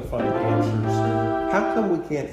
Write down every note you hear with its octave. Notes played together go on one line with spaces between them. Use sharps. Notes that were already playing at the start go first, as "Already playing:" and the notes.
C4 E4 G4
F4 A4
A2
D4 F4
A2
A2 E4 G4
A#3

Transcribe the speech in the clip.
to find answers? How come we can't